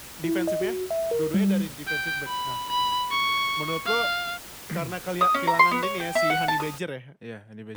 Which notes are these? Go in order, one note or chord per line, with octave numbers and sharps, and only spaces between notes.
E4
D#5
F#4
E5
A#4
G3
G5
B5
B5
C#6
F5
D#6
C#4
A#5
C6
B3
C#5
G5
E5
F#5
A5
D#6